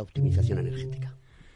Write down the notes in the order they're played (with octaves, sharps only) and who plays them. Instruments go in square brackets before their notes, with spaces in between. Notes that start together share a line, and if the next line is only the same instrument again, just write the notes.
[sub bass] C#3
F#2
A#2
C3